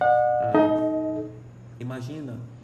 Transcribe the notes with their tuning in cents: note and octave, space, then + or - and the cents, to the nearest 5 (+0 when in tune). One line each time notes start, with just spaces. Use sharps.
D5 +45 F#5 -30
D#4 +0 A4 -35 D#5 +25